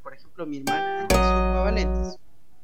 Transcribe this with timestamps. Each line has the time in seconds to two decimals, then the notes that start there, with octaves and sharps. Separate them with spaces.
0.67 G4
1.10 A1 F#3 D#5